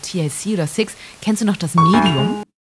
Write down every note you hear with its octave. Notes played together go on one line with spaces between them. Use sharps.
C#6
D2
F7
G#3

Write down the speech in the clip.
TLC oder Six. Kennst du noch das Medium?